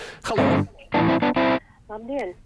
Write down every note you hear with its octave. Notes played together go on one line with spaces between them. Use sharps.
G2 D3 A3 C4
A2 E3 B3 D4
C4 E4
B3 D4
C4 E4